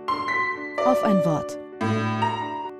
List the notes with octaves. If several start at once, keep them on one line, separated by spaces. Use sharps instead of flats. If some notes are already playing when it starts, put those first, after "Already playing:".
C6
B6
D5
A2
A#5